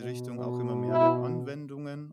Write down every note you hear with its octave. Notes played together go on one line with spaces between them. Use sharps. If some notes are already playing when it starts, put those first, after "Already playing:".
Already playing: B2
B2
E4